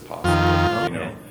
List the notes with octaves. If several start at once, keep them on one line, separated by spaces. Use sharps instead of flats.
F2 D#3 F4